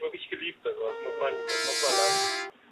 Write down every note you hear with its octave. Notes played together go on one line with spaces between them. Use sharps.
A#4
E4 F4
G4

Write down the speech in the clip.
wirklich geliebt, also das muss man, das muss man lassen.